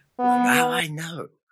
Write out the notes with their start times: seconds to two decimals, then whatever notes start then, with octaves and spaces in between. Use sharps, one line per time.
0.19 B3